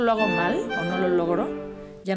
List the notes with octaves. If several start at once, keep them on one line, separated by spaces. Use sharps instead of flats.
D3 F3 A#3 D4 A5
F3 A3 C4 G5
D3 G3 D4